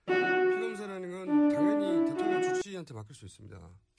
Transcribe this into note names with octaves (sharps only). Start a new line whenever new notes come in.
F#4
D4
D4
E4
F#4